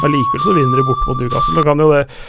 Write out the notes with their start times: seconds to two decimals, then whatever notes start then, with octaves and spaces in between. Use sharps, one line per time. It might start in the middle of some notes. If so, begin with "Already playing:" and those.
Already playing: C#6
0.38 D6
1.30 D6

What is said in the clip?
Men likevel så vinner de borte mot Newcastle. Da kan, jo det,